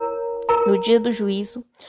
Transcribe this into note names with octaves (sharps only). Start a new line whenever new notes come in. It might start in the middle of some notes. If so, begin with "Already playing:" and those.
Already playing: E4 A#4 C#5 A#5
A#4 A#5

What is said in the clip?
No dia do juízo,